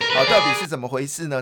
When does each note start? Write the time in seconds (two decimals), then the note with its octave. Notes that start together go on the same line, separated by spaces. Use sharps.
0.01 A#4
0.10 B4
0.19 D5
0.27 G#4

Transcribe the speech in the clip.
好，到底是怎么回事呢？